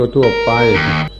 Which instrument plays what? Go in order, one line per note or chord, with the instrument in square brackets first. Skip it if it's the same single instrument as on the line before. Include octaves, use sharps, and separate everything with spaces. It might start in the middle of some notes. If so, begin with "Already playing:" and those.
[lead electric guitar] A#4
D#2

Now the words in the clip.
ทั่วๆไป